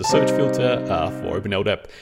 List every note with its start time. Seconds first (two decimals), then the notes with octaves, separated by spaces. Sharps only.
0.04 A5
0.09 C3 G3 C4 D#4 A#5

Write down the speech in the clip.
a search filter uh, for OpenLDAP